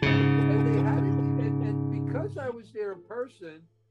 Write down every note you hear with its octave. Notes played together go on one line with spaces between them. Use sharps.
G#2 C#3